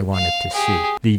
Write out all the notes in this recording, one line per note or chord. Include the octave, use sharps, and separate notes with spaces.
F5
G4 G#4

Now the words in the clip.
wanted to see. The